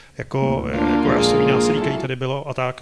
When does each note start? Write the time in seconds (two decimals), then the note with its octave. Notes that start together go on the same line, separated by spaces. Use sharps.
0.42 D2 A2
0.73 A#3 D4 F4
1.05 A#1 G#3 D4 G#4
1.77 F#3 E4 A4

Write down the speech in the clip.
jako, jako rasový násilí, který tady bylo a tak.